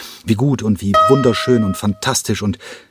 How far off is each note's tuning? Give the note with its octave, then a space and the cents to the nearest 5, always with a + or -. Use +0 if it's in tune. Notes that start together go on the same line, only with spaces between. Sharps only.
D#5 +30